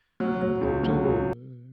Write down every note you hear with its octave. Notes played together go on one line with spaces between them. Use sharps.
F#3
F#3
C#2
F#3
C#2